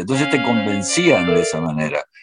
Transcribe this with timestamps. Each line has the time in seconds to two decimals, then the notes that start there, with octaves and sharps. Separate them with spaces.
0.11 C#4 F5
0.57 C5
0.89 D5 F5
1.27 A4 A#4 E5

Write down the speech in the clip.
Entonces te convencían de esa manera.